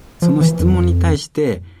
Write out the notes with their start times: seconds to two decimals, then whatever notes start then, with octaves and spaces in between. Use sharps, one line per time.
0.22 F3
0.41 E3
0.60 F2